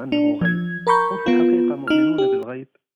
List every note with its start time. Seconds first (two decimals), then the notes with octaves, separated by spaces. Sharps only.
0.12 D4
0.41 F3 G#6
0.87 A#4 A#5 B5 C#6 G6
1.26 B3 F4
1.87 D#4 F6
2.18 G4